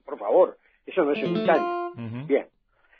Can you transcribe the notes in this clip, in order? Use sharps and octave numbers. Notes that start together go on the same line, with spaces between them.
A3
F3
A3
F#3
F4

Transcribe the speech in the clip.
Por favor, eso no es simultáneo. Bien.